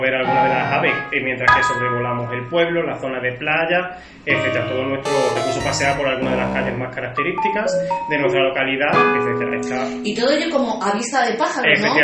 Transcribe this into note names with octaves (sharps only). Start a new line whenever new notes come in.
F2 C#3 A#4 G5 G#5
F5
G#4 C#6 D6
B5 D#6 G#6
G#2 C#3 D#4 E4 C#5 D5
G#4 A4 D5
F4 E5
G#1 A#5 B6
C2
D6
A5
C#5
A#5
F#4
B3 G#4 D6 D#7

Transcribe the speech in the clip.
ver algunas de las aves eh, mientras que sobrevolamos el pueblo, la zona de playa, etcétera. Todo nuestro recurso pasear por algunas de las calles más características de nuestra localidad, etcétera. Está Y todo ello como a vista de pájaro, ¿no?